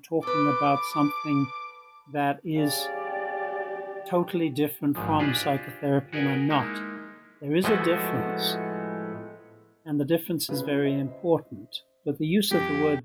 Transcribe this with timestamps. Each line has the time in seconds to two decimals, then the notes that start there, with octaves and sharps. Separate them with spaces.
0.23 A4 B4 D6
2.56 C#3 G4 D5
4.95 G#1 G#2 C#3 F3
5.19 D4 F4 G4 G#4 C5 D5
6.13 F#4 G#4 A#4 B4 G5 G#5
6.50 G#3 A#3 D#4 E4
7.64 A2 F3 G#3 A3 B3 F#4
10.49 C#3 F4 B4
10.85 C5 D#5 E5
12.51 F2 G4